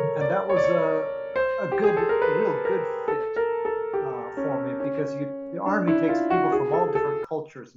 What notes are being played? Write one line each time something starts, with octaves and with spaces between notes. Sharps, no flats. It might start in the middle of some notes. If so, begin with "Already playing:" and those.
Already playing: A4 A#4 C#5
D5
C#5
D5
C#5
C5
G4
G#4
A4
A#4
B4
A#4
A4
A#4
A4
G4
C#4
C#4
D4
E4
F4
F#4
G#4
A4
A4